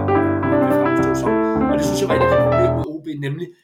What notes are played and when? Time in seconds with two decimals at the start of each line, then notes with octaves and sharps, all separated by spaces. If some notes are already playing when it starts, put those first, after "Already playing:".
Already playing: G1
0.08 G4
0.15 G2 E4
0.43 C3 E4
0.52 D4
0.61 C4
0.70 C3 D4
0.85 E4
0.98 C2
1.26 A3 E4
1.55 D2
1.61 C4
1.69 D4
1.83 C3
2.10 E1 C5
2.21 C5
2.32 D5
2.38 E1
2.46 D5
2.52 E5